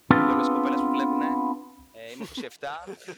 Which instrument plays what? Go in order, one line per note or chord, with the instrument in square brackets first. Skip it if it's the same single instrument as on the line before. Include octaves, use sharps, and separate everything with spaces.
[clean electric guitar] B3 C4 D4 F4 G#4 B4